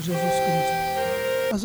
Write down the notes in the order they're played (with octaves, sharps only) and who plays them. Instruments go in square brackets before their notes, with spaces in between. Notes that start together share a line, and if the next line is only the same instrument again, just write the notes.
[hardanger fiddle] G4 [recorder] C5
[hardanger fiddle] A#4 [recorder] C5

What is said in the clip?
Jesus Cristo. As